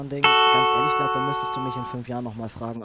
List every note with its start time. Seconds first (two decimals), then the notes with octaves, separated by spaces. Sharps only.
0.24 F#4 A4